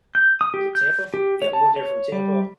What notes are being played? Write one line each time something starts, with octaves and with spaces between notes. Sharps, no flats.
G6
D#6
G4
G6
G4
C#5
A5
C#5
G3